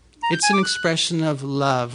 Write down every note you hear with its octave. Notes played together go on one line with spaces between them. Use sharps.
A#5
G6
G#5
D6
F#6